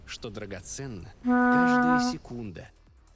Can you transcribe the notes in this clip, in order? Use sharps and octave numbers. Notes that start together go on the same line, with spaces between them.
B3